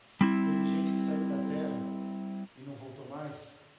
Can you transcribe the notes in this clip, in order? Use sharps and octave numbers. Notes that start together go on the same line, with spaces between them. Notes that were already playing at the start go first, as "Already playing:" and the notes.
G3 C4 E4